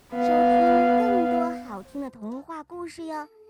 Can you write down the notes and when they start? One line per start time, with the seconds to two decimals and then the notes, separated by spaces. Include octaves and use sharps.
0.13 B3 F5